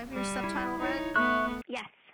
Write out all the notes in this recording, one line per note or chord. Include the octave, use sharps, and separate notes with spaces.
G3
E4
D#4 C#5
A3 B3 E5 C#6 F#6